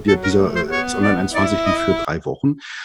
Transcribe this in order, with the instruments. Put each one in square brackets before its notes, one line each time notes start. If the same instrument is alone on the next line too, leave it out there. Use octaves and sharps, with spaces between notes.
[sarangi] F#3 [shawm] A4
[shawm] A#4
[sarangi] A3
[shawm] C5
[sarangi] B3 [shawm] C#5
[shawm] D5
[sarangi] E4 [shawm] D5
[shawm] D#5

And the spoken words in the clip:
Die, dieser äh, East Online 21 lief für drei Wochen.